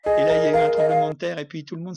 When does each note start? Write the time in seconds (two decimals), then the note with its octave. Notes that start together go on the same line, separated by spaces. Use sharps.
0.05 G#4 D#5
0.30 A#4
0.53 A#4 F5
0.77 D#5
0.90 F5